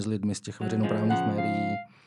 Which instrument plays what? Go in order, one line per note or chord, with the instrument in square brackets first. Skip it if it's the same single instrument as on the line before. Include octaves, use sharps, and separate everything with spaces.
[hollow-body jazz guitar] F#3
F3 G#3
[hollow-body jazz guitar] C#3 F3 [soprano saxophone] F#5
[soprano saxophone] F5